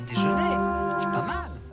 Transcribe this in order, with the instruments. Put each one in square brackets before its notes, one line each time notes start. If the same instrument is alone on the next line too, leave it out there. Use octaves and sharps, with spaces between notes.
[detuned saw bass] G3 [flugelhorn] F4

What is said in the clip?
déjeuner. C'est pas mal,